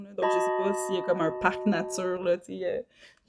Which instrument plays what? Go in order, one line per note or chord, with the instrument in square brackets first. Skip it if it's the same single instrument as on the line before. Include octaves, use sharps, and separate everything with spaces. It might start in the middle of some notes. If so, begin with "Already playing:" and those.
[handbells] F#4 D#5 A5 B5